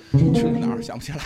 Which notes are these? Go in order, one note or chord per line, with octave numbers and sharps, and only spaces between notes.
C#3
E3
B3
A#3